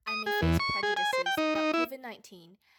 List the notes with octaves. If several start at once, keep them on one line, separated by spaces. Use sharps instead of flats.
D#6
G#4
E2
C#6
G#4
G#5
C5
G5
D#4
D#4
E4